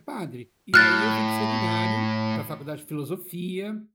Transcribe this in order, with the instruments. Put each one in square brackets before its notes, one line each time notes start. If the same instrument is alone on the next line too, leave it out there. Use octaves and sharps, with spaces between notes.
[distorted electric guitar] A2 [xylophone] F6 F#6 A6